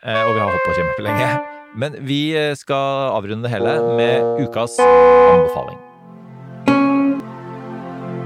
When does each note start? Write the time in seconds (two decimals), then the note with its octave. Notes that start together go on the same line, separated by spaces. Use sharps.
0.14 C#5
0.47 C5
1.07 D4
3.60 A#2
4.79 B3 G#5 C6
6.68 C#4